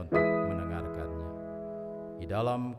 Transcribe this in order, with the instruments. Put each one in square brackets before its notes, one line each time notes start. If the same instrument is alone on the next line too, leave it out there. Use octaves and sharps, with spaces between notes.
[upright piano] E3 G#3 E4 D#6 B6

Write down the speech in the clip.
untuk mendengarkannya. Di dalam